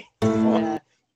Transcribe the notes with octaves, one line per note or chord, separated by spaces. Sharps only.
A2 A3